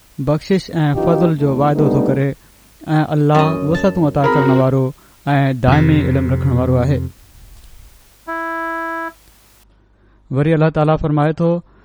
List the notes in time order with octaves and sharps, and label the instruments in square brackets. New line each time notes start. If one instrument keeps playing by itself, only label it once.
[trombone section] A#1 F#2 E3 D#4 F4 G4
E2 A3
G3 A3 B3 C4 D4 D#4
[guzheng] F#2 D#5
A5
[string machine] C4 F#4 [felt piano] G#4 A#4 B5
[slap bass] F2 C3
[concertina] E4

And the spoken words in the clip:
बख़्शिश ऐं फज़ल जो वाइदो थो करे ऐं अलाह वसतूं अदाारो ऐं दाइमी इल्मु रखण वारो आहे वरी अल्लाह ताला फ़रमाए थो